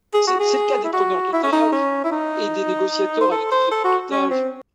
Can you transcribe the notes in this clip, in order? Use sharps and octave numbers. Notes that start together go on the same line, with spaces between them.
G#4
F#4
G#4
E4
F#4
E4
C#4
D#4
C#4
E4
D#4
C5
A4
C5
A4
F#4
C#4
C4